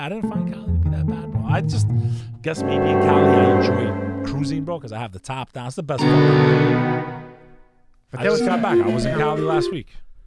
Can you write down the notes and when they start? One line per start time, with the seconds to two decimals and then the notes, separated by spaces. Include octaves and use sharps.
0.23 A3
0.35 F3
0.68 E2
0.85 D#3
1.08 A3
1.35 A2
1.48 D#3
1.72 G#2
1.90 A#2
2.57 G2 D#3 G3 A3 C#4 F#4 C5
5.99 B1 B2 D3 D#3 B3 F#4 A#5
8.21 A#4
8.38 B3
8.50 A#3
8.69 F4
8.87 A3
9.03 D#5
9.17 A4
9.36 G4
9.50 F4